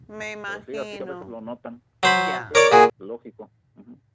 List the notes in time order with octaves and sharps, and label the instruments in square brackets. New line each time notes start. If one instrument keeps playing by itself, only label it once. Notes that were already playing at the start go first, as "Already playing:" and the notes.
[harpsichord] F#3 C5 B5
[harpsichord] A#4 D5 [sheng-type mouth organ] C#5 D6
[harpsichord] A#2 F#4 [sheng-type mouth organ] G#4